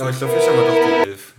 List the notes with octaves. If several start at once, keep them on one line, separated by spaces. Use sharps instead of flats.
B3 E4 A#4